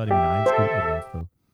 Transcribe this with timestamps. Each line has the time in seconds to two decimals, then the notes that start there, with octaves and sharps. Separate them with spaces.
0.11 G4 E5
0.46 A4 C5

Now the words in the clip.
er det min egen skyld et eller andet sted.